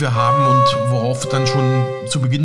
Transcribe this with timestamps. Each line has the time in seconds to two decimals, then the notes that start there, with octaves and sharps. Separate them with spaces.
0.15 C#5 C#6
1.24 G4 C5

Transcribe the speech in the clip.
wir haben und worauf dann schon zu Beginn